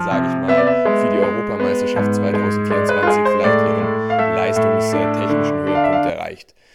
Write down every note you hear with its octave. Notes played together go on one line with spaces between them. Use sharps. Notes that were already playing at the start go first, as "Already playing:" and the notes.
Already playing: F3
C3
B3 E5
D5
E5
G#3
G#3
B3
G#2
G#3
G#3 D5
B4
F4
G#3 G#4
C5
A2 D5
A2
F5
A3 E5
A2
D4
D3
D4
F5
E5
F5